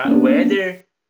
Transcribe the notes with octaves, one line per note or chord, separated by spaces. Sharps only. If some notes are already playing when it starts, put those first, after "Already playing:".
A#3 B3 C#4 D4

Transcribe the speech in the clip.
o Éder